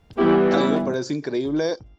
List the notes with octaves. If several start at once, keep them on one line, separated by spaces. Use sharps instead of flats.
E3 G3 B3 E4 G4
E4